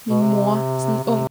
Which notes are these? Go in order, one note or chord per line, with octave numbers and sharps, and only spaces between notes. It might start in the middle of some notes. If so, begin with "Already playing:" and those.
B2
C3
C3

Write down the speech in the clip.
min mor, sådan en ung